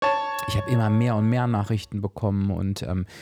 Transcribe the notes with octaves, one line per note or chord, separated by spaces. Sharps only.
C#5 A5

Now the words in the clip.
Ich habe immer mehr und mehr Nachrichten bekommen und ähm,